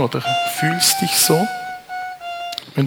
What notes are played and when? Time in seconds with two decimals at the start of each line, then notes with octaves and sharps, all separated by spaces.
0.25 F5
0.58 F#5
0.90 G5
1.23 F#5
1.89 F#5
2.21 F5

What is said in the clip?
oder fühlst dich so. Wenn